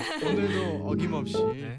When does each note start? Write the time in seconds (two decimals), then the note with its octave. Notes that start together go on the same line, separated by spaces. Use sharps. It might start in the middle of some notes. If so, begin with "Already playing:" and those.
0.21 A4
0.27 G2 D#3 G#3 G#4
0.87 A2 E3 G3
1.34 A4